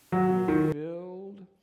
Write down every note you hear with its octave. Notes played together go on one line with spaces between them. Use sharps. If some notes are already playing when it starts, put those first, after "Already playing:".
F#3
D#3